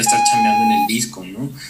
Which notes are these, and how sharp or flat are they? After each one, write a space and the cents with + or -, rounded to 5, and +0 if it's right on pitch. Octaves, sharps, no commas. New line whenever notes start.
G#5 -10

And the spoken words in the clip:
estar chambeando en el disco, ¿no?